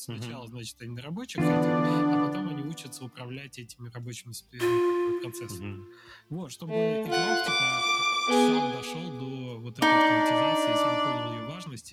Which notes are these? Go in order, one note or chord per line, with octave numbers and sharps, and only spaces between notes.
D3 E3 B3 D4 F4 D5
F4
A3
F4 F#5
D6
D6
B3 G#4
D4 D#4 D5